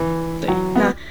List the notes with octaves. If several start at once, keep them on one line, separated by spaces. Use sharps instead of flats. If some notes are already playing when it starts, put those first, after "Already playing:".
Already playing: E3
F#3
B3